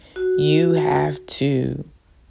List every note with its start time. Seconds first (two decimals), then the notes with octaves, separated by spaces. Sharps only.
0.16 F#4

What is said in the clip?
you have to